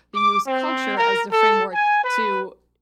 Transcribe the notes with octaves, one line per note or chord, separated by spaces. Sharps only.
D6
C4
A#4
A4
G#5
B4